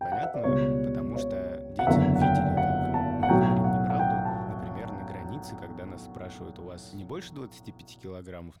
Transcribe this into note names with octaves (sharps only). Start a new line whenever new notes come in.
G5
F#5
E5
D5
C#2 B2 G3 C#5
C#5
F#5
F#1 E2 D3 F#3 E5
F#5
G5
F#5
A5
F#5
B1 A2 F#3 G5
F#5
F#5
G5
A5